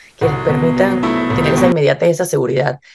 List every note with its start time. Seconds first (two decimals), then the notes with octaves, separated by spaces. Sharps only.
0.21 C2 F#4
0.49 B2
0.77 F#3
1.03 A3 E4
1.30 C2
1.44 G4
1.57 B2